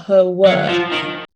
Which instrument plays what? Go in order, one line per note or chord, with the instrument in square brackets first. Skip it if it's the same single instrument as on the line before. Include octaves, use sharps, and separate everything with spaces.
[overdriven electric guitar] F#3
F3
D#3